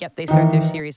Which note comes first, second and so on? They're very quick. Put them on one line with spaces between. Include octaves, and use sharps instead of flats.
D#4 D#3 E3